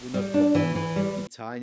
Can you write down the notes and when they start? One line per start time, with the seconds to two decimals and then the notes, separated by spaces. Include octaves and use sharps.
0.14 G3
0.34 D4
0.55 E3
0.75 E3
0.96 G3